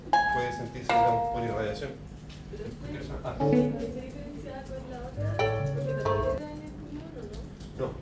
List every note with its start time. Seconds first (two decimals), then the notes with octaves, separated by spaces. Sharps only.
0.13 G#5
0.89 A#3
3.40 G#2 D3 C#4
3.53 B3
5.17 G#2 D5
5.39 A2 A4 C#5 D5 G5
5.60 C#3
5.84 C5
6.05 G2 D#3 A3
6.19 C2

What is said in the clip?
puede sentirse, digamos, por irradiación. Ah. no?